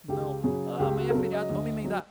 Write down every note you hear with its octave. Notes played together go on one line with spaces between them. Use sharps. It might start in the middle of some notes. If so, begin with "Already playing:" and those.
C#2 G4
C#3 F#3 G#4
C#2 G4
F#4
A#4
C#3 F#3 A4
D#5
D2
F#3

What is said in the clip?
Não. Ah, amanhã é feriado, vamos emendar.